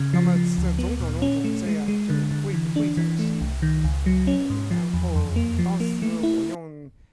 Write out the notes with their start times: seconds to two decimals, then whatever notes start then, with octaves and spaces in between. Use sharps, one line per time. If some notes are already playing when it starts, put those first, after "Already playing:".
Already playing: C#3
0.14 F3
0.36 F3
0.58 D2
0.79 B3
1.00 A#2
1.22 C#4
1.44 A3
1.66 G#3
1.88 G#3
2.10 D3
2.31 D3
2.53 E3
2.76 D4
2.97 E3
3.19 A3
3.41 C2
3.62 D#3
3.84 C#2
4.06 F#3
4.27 C#4
4.50 G#2
4.71 F3
4.94 E2
5.16 F2
5.36 A#3
5.59 F3
5.80 A#3
6.02 A3
6.23 E4